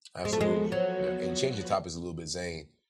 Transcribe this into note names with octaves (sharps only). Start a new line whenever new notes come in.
F3 G#3 B3 F#4
A3
G#3
F#3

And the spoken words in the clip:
Absolutely. Yeah. And changing topics a little bit, Zane.